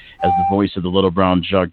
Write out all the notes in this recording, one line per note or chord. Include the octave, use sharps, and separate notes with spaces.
G5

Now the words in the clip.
as the voice of the Little Brown Jug.